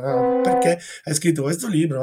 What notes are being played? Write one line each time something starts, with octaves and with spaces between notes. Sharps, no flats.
C4 B4 F#5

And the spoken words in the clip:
No? Perché hai scritto questo libro?